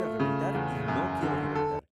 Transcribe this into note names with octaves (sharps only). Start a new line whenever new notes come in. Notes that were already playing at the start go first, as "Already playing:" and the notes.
Already playing: A3 F4
C#3
E2
F#2
D3
A4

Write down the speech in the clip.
a reventar y no quiero reventar.